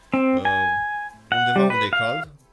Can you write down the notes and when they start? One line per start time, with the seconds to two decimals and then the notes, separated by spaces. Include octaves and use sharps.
0.14 C4
0.45 G#5
1.32 F#5
1.56 G3
1.70 B4
1.93 F5